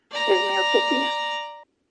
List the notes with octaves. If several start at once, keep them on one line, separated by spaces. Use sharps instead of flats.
D5 A#5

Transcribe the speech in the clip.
es mi utopía.